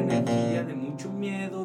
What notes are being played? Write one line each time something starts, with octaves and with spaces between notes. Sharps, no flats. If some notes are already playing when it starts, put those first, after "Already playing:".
Already playing: C3 F3 A#3 C#4
A#2
A#2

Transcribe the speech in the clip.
energía de mucho miedo,